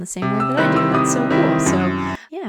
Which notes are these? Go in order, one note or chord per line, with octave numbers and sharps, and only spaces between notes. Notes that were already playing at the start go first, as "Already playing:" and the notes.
C3
E6
D#3 G3 C4 E4 F#6
E6
C3 D#6
D#3 G3 C4 E4
F#2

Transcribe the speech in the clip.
the same way that I do. That's so cool. So, yeah,